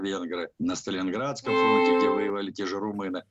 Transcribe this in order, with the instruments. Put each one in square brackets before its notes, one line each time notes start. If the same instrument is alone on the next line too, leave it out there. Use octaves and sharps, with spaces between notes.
[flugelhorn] C4 [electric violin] A4 C5